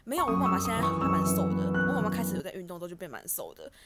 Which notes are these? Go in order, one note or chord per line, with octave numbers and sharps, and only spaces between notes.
C#6
F#2 D#6
E6
F#2
D#6
E3
C#6
F#2 E6
E3
B3
F#2 F#6
E3